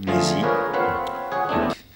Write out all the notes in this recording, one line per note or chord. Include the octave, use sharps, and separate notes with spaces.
D3 F3 A3 F4 G#4
A#3 G#4 A#4 B4 C#5
C4 F4 B4 C#5 F5 F#5
G#4 C#5 F#5
E2 A3 C4 D4